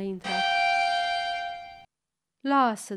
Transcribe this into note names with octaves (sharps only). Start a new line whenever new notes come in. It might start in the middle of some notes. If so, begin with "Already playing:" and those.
F5 G5